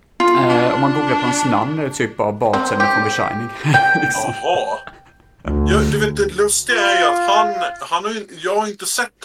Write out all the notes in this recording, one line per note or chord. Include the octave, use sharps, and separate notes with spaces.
F4
D4
C4
G4
G5
D2
F4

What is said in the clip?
Om man googlar på hans namn är det typ bara bartender från The Shining. liksom. Jaha. Ja, du vet, det lustiga är ju att han, han har jag har inte sett